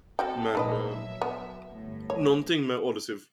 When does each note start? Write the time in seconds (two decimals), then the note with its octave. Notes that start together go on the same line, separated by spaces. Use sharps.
0.19 C4 F#4 A4 G5
0.55 A#1 A2 A#3 D4 B4 D#5
0.89 F#3 E5
1.22 B3
1.72 G1 A2
2.10 C#5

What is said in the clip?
Men ehm, någonting med Odyssey,